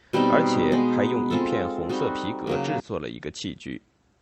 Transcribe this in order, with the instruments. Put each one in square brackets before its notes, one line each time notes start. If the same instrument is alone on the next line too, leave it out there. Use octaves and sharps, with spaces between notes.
[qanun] B2 G3 C4 D#4
G#3 B3 D#4
G#3 C4 F4 A4
G3 C4 D#4 F#4
C#3 F#3 A#3